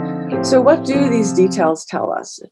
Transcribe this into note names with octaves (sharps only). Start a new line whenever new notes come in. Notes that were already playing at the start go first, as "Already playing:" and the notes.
Already playing: D3 F3 C4 D#4 A4
A2 F3 C4 G4 C5
C3 F3 C4